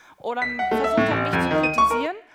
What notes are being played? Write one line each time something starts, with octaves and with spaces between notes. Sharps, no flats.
B6
F#5
A3
E5
A2
A1
F2
D#3
D#7
C#6
A#4